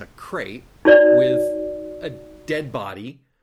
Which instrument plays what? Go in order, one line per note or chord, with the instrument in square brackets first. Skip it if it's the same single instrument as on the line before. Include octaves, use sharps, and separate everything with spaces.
[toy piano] D#4 F#4 C#5 D5